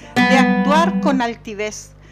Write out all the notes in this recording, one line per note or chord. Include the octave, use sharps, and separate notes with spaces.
F#3 G3 B3 B4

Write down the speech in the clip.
de actuar con altivez.